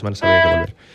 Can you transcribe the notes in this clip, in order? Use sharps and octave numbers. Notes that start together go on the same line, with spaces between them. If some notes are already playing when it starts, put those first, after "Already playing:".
E4